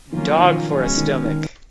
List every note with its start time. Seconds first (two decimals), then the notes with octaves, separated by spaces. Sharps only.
0.12 B2 D#3 F3 F#3 A#3 C#4 F4
0.41 D#3 F3
0.69 B2 G#3 C#4
0.97 D#3
1.25 D#3